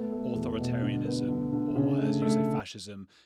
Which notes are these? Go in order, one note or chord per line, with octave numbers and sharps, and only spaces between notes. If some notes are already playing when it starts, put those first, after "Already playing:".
Already playing: A3 B3
A3
E2
B2
D3
B3
D3
D3
C#3
A3
A3